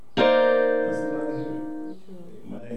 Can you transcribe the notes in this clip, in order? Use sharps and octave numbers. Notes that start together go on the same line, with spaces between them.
A#3 D#4 A#4 C5 D5